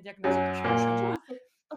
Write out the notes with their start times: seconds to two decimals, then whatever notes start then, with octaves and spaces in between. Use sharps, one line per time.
0.24 F#2 F#3
0.64 A#2 A#3